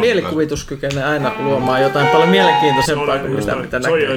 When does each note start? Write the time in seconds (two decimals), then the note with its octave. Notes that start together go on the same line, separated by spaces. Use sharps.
1.20 A3
1.59 G4
1.99 A#4 F#5
2.37 G#5 A#5